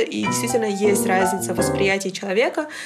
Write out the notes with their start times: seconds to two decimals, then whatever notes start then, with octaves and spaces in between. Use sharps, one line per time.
0.23 B2 B5 E6 A#6 D7 F#7
0.50 G5
0.84 A#2 G3 A#3 B3
1.20 F5 F#5 A5 E6 F#6
1.38 A#2
1.57 E2 D3 C#4 G4 C5 G#6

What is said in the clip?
И действительно есть разница в восприятии человека